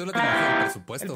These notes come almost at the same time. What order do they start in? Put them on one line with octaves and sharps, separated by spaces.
A#3 A#4 D#4 E4 G4